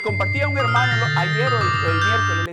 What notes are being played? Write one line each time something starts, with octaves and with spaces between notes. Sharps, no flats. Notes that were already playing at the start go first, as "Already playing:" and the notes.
Already playing: C7
G2
G2
A2 D#6
A#2 F6
G6
A6
A#2 A#6
D3 A6
D#3 A#6
D3 A#6
A#2 D#6
G2 D6
G2 D#6
G2 F6
G6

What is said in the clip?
compartía a un hermano ayer o el, miércoles, le